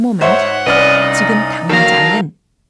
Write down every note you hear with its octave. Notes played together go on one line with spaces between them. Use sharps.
G#2 C5 C#5 E5 F#5
C2 C#4 B4 D5 D#5 F6
D#4
D#3 F#3 A#3 A4 F5 A#5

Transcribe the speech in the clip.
moment, 지금 당장은